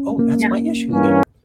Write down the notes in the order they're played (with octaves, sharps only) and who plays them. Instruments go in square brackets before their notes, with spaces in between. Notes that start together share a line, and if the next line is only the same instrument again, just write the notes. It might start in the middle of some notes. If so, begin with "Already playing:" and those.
Already playing: [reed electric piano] C#4
A#3
[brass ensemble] G2 E3 A#3 C#4